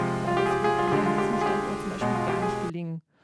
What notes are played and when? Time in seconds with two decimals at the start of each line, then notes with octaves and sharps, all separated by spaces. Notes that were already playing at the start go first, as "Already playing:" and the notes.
Already playing: C3 F3 G#3 F4
0.27 F4
0.37 G4
0.46 G#4
0.51 G4
0.64 F4 G#4
0.78 F4
0.87 G#4
0.92 D3 G#3 G4
1.05 F4
1.18 G4
1.33 F4
1.41 G#4
1.46 G4
2.01 B2 G#3
2.15 F4
2.28 G4
2.42 G#4